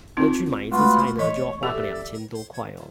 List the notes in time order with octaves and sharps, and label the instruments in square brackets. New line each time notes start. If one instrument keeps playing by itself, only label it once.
[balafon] C4 D#4 F4
[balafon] G#3 A3 [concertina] B3 F4 F#4
[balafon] E3 D#5 [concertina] C#5
[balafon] G4 A4 [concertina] D5 E5